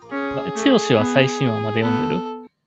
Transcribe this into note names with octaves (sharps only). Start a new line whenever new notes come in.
C#4 G#4
A3
B3
B3 A4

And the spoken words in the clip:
まあ、強しは最新話まで読んでる？